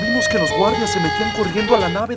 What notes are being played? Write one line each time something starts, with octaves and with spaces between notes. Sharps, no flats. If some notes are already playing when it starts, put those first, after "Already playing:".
Already playing: D#5
A4
G#4
A#4
A4
G#4